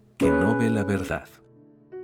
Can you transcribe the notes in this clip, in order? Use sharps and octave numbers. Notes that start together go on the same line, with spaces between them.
C#4 G#4 B4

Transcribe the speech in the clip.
que no ve la verdad.